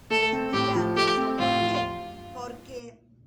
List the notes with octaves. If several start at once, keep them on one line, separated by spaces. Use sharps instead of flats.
A3 A4
C4
A2 G4
F3
A3 G4
C4
A2 F4
F3